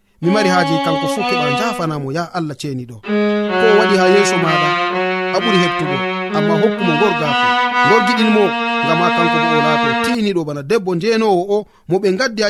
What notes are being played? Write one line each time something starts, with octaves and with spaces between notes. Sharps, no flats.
C#4
B3
G#3
F#3
F#3
F3
F#3
F3
F#3
G#3
A#3
B3
B3
A#3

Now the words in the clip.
mi mari haaji kanko fuu keɓa jafanamo ya allah ceniɗo ko o waɗi ha yeeso maɗa a ɓuri heɓtugo amma hokkumo gorgako gorgiɗinmo ngam ha kanko bo o laato tiniɗo bana debbo njenowo o mo ɓe gaddi ha